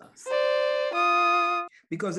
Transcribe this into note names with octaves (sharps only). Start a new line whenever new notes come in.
C5 D5
F4 D#6